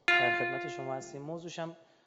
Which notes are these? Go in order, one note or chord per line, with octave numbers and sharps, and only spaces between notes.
F4